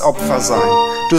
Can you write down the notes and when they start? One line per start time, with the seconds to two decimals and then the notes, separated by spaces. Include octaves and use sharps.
0.15 D2 G3
0.55 A#4 F5 A#5 D6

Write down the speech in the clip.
Opfer sein. Du